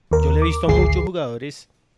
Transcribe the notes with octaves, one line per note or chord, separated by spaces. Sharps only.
D#2 A#4
D6
G#1 D2 G#4 C7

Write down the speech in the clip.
Yo le he visto a muchos jugadores